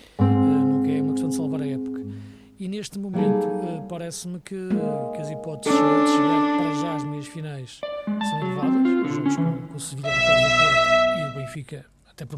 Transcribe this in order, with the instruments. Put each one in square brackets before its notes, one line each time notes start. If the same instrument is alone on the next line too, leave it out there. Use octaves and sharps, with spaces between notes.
[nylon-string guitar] G#2 C4
F#3 G3 A#3 D#4 G#4 A4
[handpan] G#3 A#3
[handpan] C#4 A4 [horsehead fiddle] D4
[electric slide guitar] D5
G#3
A5
F#3
C4
F4
D3
C#4
E3
[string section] B1 E5